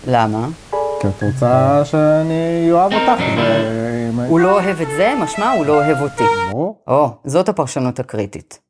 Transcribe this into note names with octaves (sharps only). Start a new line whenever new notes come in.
G#4 A4 D5 G#5 B5
C3 G#6
G#2 C3 D#4 D5 E5
C4 D#4 A#4
F#2 C#3 F#3 D4 D#4
D3 D#3 G3 D4 E4
F#4
A4
E5
F5
A#4